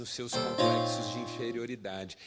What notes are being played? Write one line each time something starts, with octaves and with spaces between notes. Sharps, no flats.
D#2 G3 A4 C5 G5
A#2 C4 C#4 D#4 F4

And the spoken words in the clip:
os seus complexos de inferioridade.